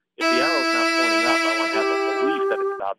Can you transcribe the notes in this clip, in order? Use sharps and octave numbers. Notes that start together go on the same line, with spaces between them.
E4
G4